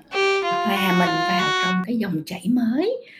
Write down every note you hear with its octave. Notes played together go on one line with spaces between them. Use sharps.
G4
F4
F#4
F4
F#4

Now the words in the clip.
hòa mình vào trong cái dòng chảy mới,